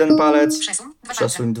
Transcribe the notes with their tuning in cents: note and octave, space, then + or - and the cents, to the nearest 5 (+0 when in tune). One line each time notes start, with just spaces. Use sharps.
D#4 -10